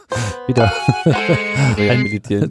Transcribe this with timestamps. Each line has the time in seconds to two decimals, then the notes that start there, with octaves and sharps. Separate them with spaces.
0.12 B3 C5
0.57 F#4 F5 F#5 G#5
0.92 F#5
1.13 G#3 A4 C5 F#5 C#7
1.78 G#3 C7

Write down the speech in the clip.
wieder rehabilitieren.